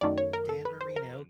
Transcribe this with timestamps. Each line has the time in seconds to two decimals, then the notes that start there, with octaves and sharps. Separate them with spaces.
0.01 F#2 D#3 F#3 A3 D5
0.18 C#5
0.33 A#4
0.49 A4
0.65 B4
0.81 C5
0.96 A#4